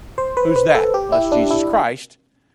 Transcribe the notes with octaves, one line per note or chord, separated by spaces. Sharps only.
C5
B4
B4
A4
G4
E4
D4
E4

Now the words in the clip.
who's that? Well, that's Jesus Christ.